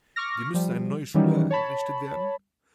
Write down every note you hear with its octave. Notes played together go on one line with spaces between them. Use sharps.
C#6 D6 F6 A#6
F3 G3
D#3 E3 F#3 G3 C#4 D#4
C#5 A5 B5